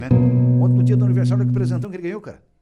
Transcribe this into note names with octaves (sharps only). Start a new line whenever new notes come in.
B2 F#3 A#3